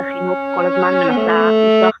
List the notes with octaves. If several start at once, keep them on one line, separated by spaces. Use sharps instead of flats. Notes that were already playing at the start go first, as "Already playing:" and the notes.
Already playing: C#4
B3
A3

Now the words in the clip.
החינוך כל הזמן מנסה לפתוח